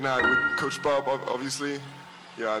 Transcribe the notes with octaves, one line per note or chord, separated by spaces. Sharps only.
F6 A#6